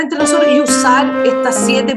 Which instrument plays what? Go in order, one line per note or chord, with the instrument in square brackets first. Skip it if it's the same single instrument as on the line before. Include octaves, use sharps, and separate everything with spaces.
[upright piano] D4 [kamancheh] D5
[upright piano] C4
[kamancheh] C5
[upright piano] G#3
A#3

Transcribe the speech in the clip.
entre nosotros y usar estas siete